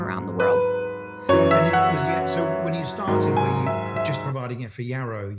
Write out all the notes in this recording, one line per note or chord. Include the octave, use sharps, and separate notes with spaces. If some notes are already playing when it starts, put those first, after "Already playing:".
Already playing: G#2 F#3
B4
F#2 E3 C#5
E5
F#5
G#2 D#3 F#3
G#5
E5
E5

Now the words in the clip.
around the world. And it was the so when you started, were you just providing it for Yaro